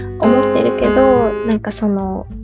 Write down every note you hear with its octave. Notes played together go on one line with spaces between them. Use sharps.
G#3 C4
G#3